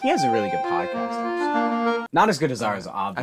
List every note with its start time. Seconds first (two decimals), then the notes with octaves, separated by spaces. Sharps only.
0.02 G5
0.17 G5
0.32 C5
0.48 G5
0.63 F4
0.79 C5
0.93 A#3
1.09 A#3
1.24 F4
1.40 D4
1.54 A#3
1.71 A#3
1.86 A#4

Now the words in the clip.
He has a really good podcast, actually. Not as good as ours, obviously.